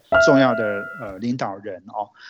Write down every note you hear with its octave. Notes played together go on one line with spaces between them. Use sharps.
E5 F6